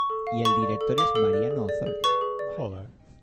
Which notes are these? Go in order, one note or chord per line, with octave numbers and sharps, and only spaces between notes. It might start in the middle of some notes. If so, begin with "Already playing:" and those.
Already playing: C#6
A4
F5
A4 C#6
D5
A4
F5 D6
A4
D5
G#4
D5
G#4
B4 C#6
G#4
D5